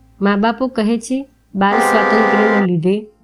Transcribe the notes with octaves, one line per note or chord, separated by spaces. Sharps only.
G#3 B3 C4 G4 A#4 F5